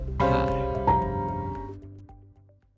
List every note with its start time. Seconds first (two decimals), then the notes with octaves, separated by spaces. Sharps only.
0.20 C2 C#3 G3 C#4 C5 F5 B5
0.87 F1 C2 F2 A#5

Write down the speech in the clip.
här.